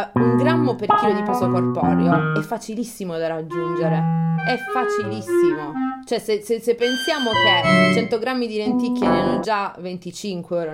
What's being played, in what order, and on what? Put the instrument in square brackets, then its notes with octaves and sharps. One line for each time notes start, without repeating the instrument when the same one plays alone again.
[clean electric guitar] B2
G#4
G#3
B3
B2
F2
D#3
[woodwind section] F4
E3
G5
G#4
A2
F4
D#4
C4
[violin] G6
[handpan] A#2 F4 C#5 [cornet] B5
[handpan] D3 F#3 G3 [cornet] E5 [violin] C6 C#7
[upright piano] B3
[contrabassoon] G1 [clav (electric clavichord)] F2 E3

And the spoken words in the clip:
un grammo per chilo di peso corporeo è facilissimo da raggiungere. È facilissimo. Cioè, se, se- se pensiamo che 100 grammi di lenticchie ne hanno già 25, ora